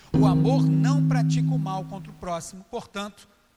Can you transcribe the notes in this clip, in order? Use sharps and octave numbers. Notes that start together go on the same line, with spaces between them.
D#3 C4